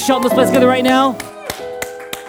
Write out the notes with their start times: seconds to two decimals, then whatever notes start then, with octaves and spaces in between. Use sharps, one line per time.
0.11 C5
0.30 A2 F#3 B3 D4 E5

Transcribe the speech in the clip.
shout in this place together right now?